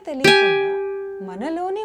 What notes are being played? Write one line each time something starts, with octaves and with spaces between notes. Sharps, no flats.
G4 G#5